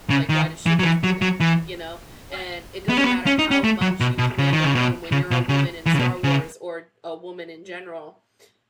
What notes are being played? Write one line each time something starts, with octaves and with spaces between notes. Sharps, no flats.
C#3
D#3
E3
F#3
E3
F#3
F#3
E3
B3
C#4
B3
C#4
D#4
C#4
A3
F#3
B2
B2
C#3
D#3
C#3
B2
C#3
B2
C#3
E3
C#3
B2
C#3